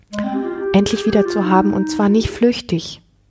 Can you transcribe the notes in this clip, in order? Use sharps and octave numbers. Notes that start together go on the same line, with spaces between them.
G#3
C4
G4
F4
G4
G#4
G4
G#4
G4
F4
D#4
F4
G4
G#4